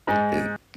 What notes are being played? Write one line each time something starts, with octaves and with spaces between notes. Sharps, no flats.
G#2